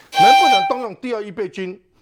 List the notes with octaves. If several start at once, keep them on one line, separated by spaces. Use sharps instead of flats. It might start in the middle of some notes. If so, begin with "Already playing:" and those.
G5